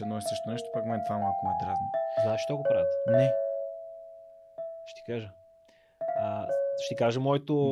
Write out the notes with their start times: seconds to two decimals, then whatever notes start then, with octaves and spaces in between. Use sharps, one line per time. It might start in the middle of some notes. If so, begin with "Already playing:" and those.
0.03 F5
0.26 E5
0.50 A#4
0.74 E5
0.90 F5
1.06 F5
1.22 G5
1.45 G#5
1.70 G5
1.94 E5
2.17 E5
2.65 C#5
3.08 C#5
3.14 E5
4.58 E5
6.01 E5
6.08 F5
6.16 E5
6.49 C#5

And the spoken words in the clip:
едно и също нещо, пък мен това малко ме дразни. Знаеш, що го правят? Не. Ще ти кажа. А, ще ти кажа моето...